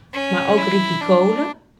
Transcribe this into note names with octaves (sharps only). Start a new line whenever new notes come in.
C#4
E4
D4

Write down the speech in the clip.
Maar ook Ricky Kolen